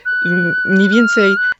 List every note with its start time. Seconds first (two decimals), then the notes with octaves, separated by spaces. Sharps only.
0.05 F#6
0.93 F6
1.37 F#6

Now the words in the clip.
mm, mniej więcej